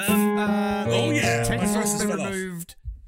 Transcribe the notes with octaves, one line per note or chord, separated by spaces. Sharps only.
G#3
G#3
A#2
A#2 F5
G#3
G#3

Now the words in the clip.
Um, uh, the oh, yeah, my tinsel's glasses been fell off.